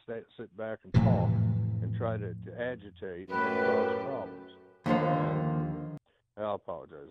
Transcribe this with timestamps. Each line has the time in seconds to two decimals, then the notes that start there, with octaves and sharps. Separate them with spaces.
0.94 F2 A2 C3 E3
3.28 F#2 A2 A3 G4 B4
4.86 D#2 D3 F3 A#3